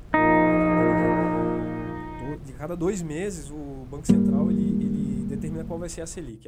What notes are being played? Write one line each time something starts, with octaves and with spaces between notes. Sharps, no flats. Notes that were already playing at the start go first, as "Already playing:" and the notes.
A#1 A#2 D#4
G#1 G#2 G3 A#3